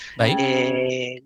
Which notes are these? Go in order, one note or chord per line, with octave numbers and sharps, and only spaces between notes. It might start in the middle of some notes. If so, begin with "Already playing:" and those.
C#3 A4 G5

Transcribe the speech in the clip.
Bai? e,